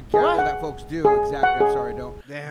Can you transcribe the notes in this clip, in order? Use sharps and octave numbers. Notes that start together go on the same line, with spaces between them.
G#4
F#5
G#4
F#5
G#4